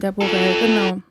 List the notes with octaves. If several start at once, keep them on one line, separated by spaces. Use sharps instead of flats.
F4 A4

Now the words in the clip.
der Borel, genau.